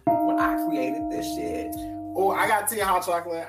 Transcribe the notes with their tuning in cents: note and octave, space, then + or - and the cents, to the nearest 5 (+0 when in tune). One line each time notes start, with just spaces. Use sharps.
D#4 +0 F5 -30